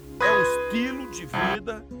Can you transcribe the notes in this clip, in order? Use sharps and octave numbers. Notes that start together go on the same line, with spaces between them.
B4 C6 D#6 G#6 A#6
C2 F2 G#6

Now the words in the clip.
é um estilo de vida